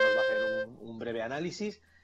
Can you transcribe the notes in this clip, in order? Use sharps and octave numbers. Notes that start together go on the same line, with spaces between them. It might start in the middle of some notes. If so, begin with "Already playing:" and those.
Already playing: C5